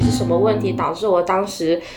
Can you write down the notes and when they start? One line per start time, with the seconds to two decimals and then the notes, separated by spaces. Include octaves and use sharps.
0.01 A2 B3 C4